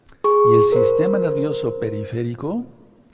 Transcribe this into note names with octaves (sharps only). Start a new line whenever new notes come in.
G#4 C#6
A#4 C5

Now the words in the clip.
y el sistema nervioso periférico,